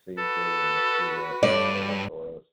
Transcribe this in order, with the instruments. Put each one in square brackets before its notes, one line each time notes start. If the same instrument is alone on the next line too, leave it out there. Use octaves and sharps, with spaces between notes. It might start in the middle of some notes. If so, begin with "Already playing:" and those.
[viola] F#4 B4 [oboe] A4
[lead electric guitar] G2 [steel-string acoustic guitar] D5